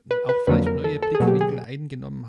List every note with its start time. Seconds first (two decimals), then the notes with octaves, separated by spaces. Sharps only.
0.11 B4
0.29 B4
0.47 F2 D3 F#3 A#3 B4
0.66 A#4
0.84 A4
1.02 A4
1.15 G#4
1.20 B2 F#3 A#3
1.28 G4
1.41 G#4